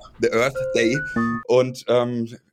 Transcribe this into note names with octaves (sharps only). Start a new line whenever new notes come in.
C5 F6
F#6
A#2 C#6 D#6 A6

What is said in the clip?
The Earth Day. Und ähm,